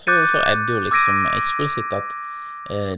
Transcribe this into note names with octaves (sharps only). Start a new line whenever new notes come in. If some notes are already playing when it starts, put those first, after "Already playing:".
D6 F#6 G6 A6 C#7 D#7
D6 E6 G#6 A#6 D7 D#7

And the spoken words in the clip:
så, så er det jo liksom eksplisitt at eh,